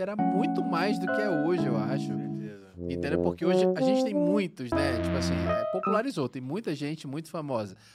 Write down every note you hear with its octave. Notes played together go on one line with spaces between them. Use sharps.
F3 A3 C#4 F#5
C5 E5 F#6
D3 G#3 E4
F2
F2
F#3
C4
D4
F2 E4 D#5
D#5 E5
G3 D#6 E6